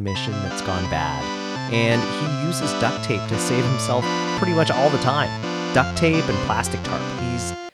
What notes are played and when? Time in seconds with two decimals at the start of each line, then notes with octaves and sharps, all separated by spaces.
0.08 B5
0.15 C3 A5
0.32 E5
0.46 G5
0.50 G3 B3 D4 F5
0.68 G5
0.85 C3 B5
1.21 G3 B3 D4
1.56 C3 A5
1.74 B5
1.91 G3 B3 D4 A5
2.26 C3 E5
2.61 G3 B3 D4
2.97 A2
3.31 F3 B3 D4
3.66 A2 D5
4.02 F3 B3 D4 B5
4.28 B5
4.38 A2 A5
4.73 F3 B3 D4
5.08 A2
5.43 F3 B3 D4
5.78 F2 F5
5.96 E5
6.13 C3 G3 B3 D4 D5
6.31 C5
6.49 F2 B4
6.66 G4
6.84 C3 G3 B3 D4
7.01 D4
7.18 F2 F4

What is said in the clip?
mission that's gone bad. And he uses duct tape to save himself pretty much all the time. Duct tape and plastic tarp. He's